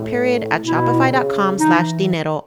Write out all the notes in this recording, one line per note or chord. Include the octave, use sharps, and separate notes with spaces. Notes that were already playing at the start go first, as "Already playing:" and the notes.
Already playing: A2
B2 E4
C#3
E3 D#4